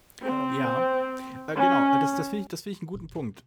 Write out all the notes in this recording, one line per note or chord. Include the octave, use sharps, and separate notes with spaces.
C4
C#4